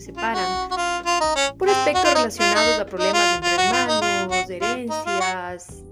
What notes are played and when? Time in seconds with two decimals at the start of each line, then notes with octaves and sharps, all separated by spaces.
0.17 F4
0.32 F#4
0.71 F#4
0.77 F4
1.06 F4
1.20 D#4
1.35 C#4
1.65 C4
1.94 F#4
2.04 F4
2.15 D#4
2.40 F4
2.55 D#4
2.99 D#4
3.14 F4
3.43 F4
3.57 F#4
3.72 F4
3.88 D#4
4.01 F4
4.31 F#4
4.61 F4
4.90 D#4
5.06 F4
5.20 F#4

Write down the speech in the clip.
separan por aspectos relacionados a problemas entre hermanos, herencias,